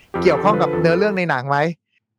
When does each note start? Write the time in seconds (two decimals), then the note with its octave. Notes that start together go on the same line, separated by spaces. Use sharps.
0.14 F2 G4
0.34 A4
0.43 D3 F3
0.54 B4
0.73 F2 A4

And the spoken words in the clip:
เกี่ยวข้องกับเนื้อเรื่องในหนังไหม